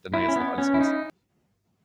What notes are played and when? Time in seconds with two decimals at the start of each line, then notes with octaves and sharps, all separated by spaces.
0.14 E4
0.28 C#4
0.36 B3
0.58 C#4
0.74 E4
0.81 D#4